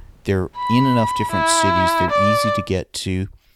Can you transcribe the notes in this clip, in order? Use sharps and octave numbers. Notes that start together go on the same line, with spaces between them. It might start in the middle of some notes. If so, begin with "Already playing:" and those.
B5
E4
D5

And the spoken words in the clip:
They're in enough different cities. They're easy to get to.